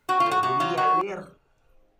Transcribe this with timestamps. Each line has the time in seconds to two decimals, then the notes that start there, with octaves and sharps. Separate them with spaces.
0.09 C4 F#4
0.20 F4
0.26 F3
0.31 F#4
0.43 C3 F#4
0.60 F#3 F4
0.77 F#3 F#4